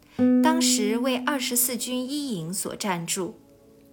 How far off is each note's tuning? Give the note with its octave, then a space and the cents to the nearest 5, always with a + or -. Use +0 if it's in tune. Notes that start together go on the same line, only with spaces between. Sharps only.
B3 +25